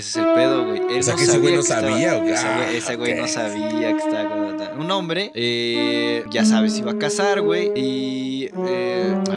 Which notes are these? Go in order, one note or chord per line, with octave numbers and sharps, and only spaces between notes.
E4
F#4
F#4
F4
E4
D#4
D4
A3
G#3
F#3
G3